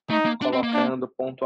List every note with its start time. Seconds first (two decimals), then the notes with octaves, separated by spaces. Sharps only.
0.10 A3 D#4
0.26 A#3
0.42 D4
0.53 C4
0.63 A#3
0.74 D4